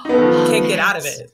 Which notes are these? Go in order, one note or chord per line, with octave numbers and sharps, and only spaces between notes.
D#3 F3 B3 D#4 A4